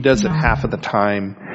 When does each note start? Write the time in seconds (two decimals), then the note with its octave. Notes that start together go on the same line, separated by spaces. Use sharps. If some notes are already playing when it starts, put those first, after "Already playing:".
0.13 G#3
0.25 F#3
0.30 D#3
0.47 C#3
0.64 D#3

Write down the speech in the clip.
does it half of the time